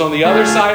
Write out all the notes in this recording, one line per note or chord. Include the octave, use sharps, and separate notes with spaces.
A3 F4 G#4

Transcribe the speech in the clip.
on the other side